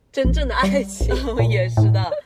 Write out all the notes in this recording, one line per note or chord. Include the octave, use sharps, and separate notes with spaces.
A#1
G3
A#1
A#2
A2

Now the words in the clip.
真正的爱情。也是的，